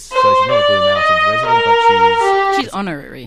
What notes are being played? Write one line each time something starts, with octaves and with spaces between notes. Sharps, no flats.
C5
D5
D#5
A#4
G4